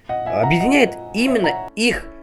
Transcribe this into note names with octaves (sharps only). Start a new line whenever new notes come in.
D#5 F#5
E5 G#5
F#5 A#5
D#5 F#5
C#5 E5
F#5 A#5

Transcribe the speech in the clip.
объединяет именно их